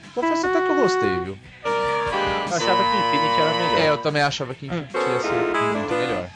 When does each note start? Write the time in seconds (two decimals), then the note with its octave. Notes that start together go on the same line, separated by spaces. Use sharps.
0.23 E4
0.44 F#4
1.64 A#4 D5
2.11 G2 G#3 A#3 G4 D5 B5
2.60 A#2 B5
4.95 B3 C#4 F#4 A4 A#4 C5
5.23 E2 G#2 A3 D#4 F4
5.53 G#3 E4 G#4
5.75 F2 D4 E4
5.90 B3 D4 F4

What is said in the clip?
Confesso até que eu gostei, viu? Eu achava que Infinity era melhor. É, eu também achava que Infinity ia ser muito melhor.